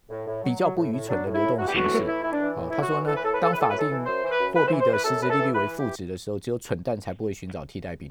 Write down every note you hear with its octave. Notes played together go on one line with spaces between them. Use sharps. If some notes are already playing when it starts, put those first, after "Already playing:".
A2
A2
F#3
F#3
A2
A2
F#3 D4
A2
E4
A2
E3 F#4
G4
A2 F#4
E3
A2 E4
E3 E4
D4
E3
A2
A2 E4
F#4
E3
A2 A4
B4
A2 A4
B4
E3 A4
B4
E3 A4
F#2 B4
A4
E3
F#2 C5
E3 C5
B4
F#2
F#2 B4
C5
E3
C5
E3 B4
F#2 A4
F#2 B4
A4
E3
E3 B4
G4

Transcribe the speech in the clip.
比较不愚蠢的流动形式。哦，他说呢，当法定货币的实质利率为负值的时候，只有蠢蛋才不会寻找替代品。